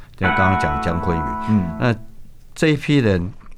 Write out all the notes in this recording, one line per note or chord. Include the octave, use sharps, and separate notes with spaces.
A3 E4 F#4 B4 F#5